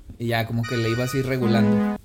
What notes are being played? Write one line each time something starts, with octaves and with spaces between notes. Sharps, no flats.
D#6 F#6 A#6 D7
G#3 B3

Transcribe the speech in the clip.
Y ya como que le iba así regulando.